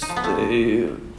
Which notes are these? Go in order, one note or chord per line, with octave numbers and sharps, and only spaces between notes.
D#4
F3
B3
A3